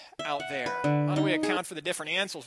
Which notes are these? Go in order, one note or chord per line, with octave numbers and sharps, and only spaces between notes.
E5
F#5
B4
D3
D#4
G#4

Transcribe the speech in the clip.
out there? How do we account for the different answers?